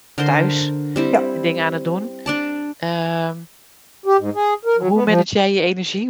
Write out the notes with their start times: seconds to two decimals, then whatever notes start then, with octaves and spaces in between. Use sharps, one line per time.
0.18 D3 A#4 C5 C6
0.96 G3 C4 E4
2.26 D4 D5 A5
4.06 G4
4.19 G#2
4.35 G#4
4.65 A#4
4.77 F#3
4.94 B3
5.07 F3